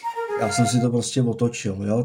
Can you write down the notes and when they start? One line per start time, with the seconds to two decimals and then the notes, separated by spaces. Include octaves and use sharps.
0.04 A#5
0.16 A#4
0.28 G#4
0.39 F5